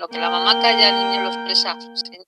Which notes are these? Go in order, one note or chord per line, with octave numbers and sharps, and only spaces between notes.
A#3 G5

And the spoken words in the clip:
Lo que la mamá calla, el niño lo expresa en,